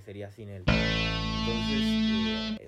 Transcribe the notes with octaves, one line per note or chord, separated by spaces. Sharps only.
A1 A3